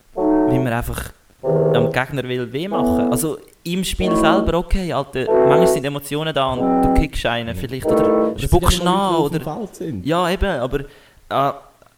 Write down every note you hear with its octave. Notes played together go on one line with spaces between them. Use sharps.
F#3 A3 D#4
E2 C3 D#3
A2 E3 B3
F#2 D#3 A3 E4
E3 A3 C4 F#4
E2 B2 F#3 C4
G2 D#3 A3 E4 A4